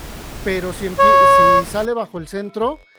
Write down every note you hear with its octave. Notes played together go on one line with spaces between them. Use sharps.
C#5